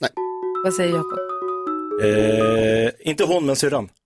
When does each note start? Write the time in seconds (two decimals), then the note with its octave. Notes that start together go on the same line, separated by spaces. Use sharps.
0.17 F#4 A5
0.43 F#4
0.55 E6
0.67 F#4
0.91 F#4 D#6
1.10 E6
1.17 C#5
1.29 D#6
1.42 F#4
1.48 D#6
1.67 D#4 E6
1.91 G#4
2.17 D#4
2.41 D#6